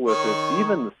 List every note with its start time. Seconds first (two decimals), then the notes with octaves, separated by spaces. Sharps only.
0.07 D#3 C#5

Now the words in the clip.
with is even the